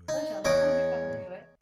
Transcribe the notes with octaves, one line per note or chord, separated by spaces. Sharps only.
D#4
E2 C#5 D#5 D6